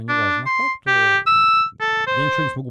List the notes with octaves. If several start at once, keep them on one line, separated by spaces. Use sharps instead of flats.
D4
C6
G4
E6
A4
C5